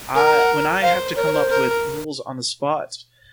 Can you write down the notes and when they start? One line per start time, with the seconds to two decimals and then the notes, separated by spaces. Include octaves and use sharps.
0.15 A#4 G#5
0.26 A#5
0.38 F#5
0.82 C5 F5
1.16 A#4 C#5
1.26 C#5
1.33 C5
1.50 A#4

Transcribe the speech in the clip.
I when I have to come up with rules on the spot,